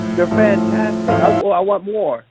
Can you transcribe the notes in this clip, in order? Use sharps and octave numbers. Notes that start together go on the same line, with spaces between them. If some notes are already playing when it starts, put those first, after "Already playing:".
Already playing: A2 F3 A3
A2 F3 A3
A2 F3 A3 F5
E5